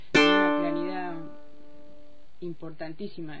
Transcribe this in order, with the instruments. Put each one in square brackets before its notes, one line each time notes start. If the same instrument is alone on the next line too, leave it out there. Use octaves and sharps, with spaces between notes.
[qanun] D4 A4 G5 C6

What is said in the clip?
de una claridad importantísima.